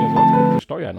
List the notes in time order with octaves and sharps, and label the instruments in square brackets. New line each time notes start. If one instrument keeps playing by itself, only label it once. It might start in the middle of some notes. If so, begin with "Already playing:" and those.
Already playing: [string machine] D3 F3 A3 C4 [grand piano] A5
[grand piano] A5
B4